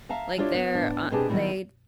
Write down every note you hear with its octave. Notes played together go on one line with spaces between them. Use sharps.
E5 F5 A5 A#5
D4 E4 F4 G4 C#5 D5
B3
A2 D4
B2 C4 D4 G4 G#4 A5
D#3 F#3 G3 A3 A#3 E4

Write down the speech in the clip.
like they're uh, they